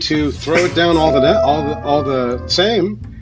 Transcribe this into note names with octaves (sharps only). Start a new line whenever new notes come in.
C#3
D3 B3 B4 C5 E5
A2 A#3 C#4 G#5
D4 F#4 D5
F#1 G2 B3 C5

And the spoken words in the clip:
to throw it down all the all the all the same,